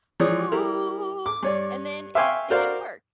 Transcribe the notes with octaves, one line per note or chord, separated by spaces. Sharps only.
E3 F3 G#3 C#5 D5 D#6
G3 E4 A#4
D6
G2 C#5 D5
E5 F5 G5 G#5 C6 C#6
F#4 A#4 C5 D5 F5 A#5